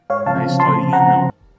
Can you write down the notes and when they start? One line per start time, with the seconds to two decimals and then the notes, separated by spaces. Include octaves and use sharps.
0.10 C#5 F5
0.26 C#3 F3 C4 F5 A5
0.60 A5 C6
0.93 F#5 A#5